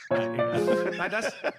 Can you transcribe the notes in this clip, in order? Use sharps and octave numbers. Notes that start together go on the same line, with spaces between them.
A#2 C#5
D5
F3 G#3
C5